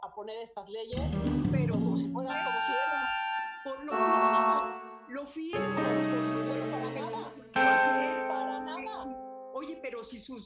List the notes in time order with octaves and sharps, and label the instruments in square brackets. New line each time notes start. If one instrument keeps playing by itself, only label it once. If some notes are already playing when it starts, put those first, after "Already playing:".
[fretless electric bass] D1 D#2
D#3 G3
D2 A#3 B3 D4
A2 D3 F3 F#3
F3 A#3 C#4
[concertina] G5 A5 F6
A3 A#3 F#4 E6
[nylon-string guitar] C3 G3 [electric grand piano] G#4 A4 C#5
[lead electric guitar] A3 [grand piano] D#4
[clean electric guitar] G#3 C4 A4 G5